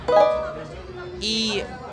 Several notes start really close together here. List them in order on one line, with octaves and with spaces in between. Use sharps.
B4 D#5 G#5 D5